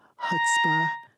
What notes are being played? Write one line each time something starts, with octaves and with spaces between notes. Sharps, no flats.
A#5